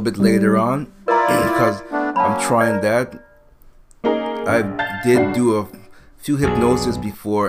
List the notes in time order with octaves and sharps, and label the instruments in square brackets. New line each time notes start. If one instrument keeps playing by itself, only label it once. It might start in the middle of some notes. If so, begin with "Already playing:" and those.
[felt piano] G3
[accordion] E4 F4 D5 [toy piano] A#4 A#5
[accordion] A3 B3 D4
[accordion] F#3 A#3 C#4 [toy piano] A5 B5
[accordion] A#4 [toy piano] D5
[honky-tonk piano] A#3 C#4 D#4 G#4 A#4
A#1
F5 A5 G6 A6
F#1 G2 D4 F#4 C7
[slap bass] B1 F2 [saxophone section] D4 F#4 G#4